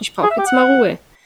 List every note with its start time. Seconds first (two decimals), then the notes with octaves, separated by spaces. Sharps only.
0.23 G#4
0.31 E5
0.38 G4
0.46 F#5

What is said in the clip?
ich brauche jetzt mal Ruhe.